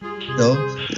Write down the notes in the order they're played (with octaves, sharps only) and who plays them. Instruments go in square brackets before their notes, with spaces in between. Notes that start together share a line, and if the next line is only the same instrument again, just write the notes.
[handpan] G3 [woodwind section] F4 G#4
[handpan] C3 [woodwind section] F4 G#4
[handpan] C3 [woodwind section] G#4 C5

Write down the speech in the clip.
Jo?